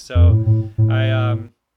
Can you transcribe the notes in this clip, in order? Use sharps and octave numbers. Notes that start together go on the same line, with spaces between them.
F2
A2
A2
A2